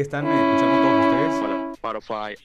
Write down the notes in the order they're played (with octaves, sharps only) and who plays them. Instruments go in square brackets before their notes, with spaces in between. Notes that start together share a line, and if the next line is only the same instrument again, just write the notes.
[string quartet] C#4 E4